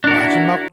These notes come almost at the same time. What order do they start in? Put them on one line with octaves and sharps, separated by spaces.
D4 A#4 F#4 E4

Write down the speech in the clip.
마지막